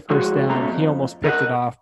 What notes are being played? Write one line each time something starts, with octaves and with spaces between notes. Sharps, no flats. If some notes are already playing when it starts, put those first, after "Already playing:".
F3 G#3 F#4
C#2 B2 A3 A#5
F2
A#4 D#5 E5 F#5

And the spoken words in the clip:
first down. He almost picked it off,